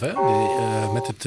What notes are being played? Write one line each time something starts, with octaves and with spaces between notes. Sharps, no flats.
G4 C#5 G5 A#5 C#6